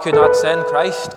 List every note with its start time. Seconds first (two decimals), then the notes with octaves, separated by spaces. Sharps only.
0.13 A4
0.22 B4